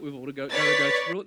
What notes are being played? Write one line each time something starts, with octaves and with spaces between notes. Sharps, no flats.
B4 C#5 D5 A6 B6